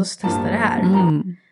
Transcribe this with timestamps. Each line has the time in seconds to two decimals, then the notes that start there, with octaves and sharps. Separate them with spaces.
0.24 G2 F3 A#3 A5
0.93 F3 A#3 A#5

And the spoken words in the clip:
oss testa det här. Mm.